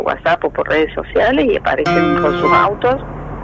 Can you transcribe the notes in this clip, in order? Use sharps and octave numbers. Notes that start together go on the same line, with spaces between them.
F3
C6